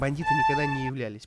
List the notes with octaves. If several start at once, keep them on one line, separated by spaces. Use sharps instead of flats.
A5